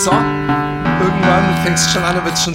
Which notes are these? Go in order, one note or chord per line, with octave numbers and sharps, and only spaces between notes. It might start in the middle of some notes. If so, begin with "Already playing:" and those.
Already playing: G3
D3
D3
E2
E2